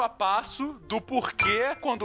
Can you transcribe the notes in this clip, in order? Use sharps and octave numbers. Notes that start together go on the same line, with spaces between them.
E6 C7 D7